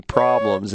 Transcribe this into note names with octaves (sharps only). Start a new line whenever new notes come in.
C#5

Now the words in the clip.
problems.